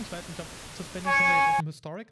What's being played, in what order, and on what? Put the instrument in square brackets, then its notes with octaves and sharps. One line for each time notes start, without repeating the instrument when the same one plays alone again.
[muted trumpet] C#5 [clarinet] G#5